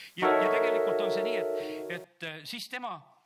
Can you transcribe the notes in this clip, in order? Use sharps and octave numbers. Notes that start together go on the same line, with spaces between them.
D#4 F#4 A4 A#4 C#5 E5